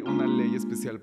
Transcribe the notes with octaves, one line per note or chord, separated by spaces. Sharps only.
G#3 A#3 C4 D4 F4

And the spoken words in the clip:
una ley especial